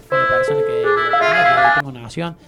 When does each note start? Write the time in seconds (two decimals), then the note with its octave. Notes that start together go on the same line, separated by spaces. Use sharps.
0.11 E4 C5
0.48 A4
0.84 D4 G#4
0.96 E4
1.09 E4
1.13 F5
1.21 F4 E5
1.32 G#4
1.38 F5
1.44 E4
1.57 D4 F5
1.65 G#5